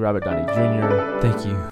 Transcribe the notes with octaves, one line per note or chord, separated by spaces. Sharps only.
D5
C#3 E5
D5
G3 D4 E5
C#3 A4
B4
A4
G3 D4
A2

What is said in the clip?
Robert Downey Jr. Thank you,